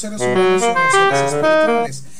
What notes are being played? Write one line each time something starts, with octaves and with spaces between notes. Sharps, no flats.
B2
F#3
A#3
C5
G4
C#3
D3
D#4
A#3